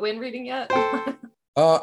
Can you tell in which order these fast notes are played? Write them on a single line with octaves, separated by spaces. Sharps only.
C5 G5 A4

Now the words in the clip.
wind reading yet? Uh,